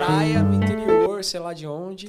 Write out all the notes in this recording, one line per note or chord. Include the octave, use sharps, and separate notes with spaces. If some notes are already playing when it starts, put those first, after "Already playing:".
Already playing: A4
D#3
G2
A3
A4